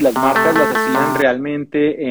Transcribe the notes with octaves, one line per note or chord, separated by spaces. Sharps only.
C3
A3
A3
A3
C3